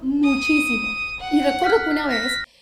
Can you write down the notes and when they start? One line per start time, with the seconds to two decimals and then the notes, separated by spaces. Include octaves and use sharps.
0.24 D#6
1.20 F#5
1.64 F6 F#6 B6
2.11 A#6 B6